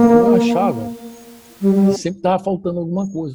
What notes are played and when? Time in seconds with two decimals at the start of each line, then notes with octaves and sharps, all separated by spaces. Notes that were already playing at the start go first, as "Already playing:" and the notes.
Already playing: A#3
1.61 G3
1.75 G3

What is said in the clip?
Então eu achava que sempre estava faltando alguma coisa.